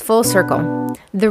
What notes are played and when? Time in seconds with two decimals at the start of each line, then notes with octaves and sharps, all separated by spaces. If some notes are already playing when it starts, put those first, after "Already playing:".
0.24 B2 B3 D4 B4
0.53 B2 B3 D4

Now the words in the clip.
full circle. The